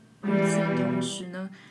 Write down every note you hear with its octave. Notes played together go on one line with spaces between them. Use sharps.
E3 G3 G#3
B2